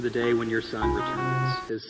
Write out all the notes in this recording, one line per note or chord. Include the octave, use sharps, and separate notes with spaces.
D4 D6
C2 D4 F4 G#5
C3 D#4
F#4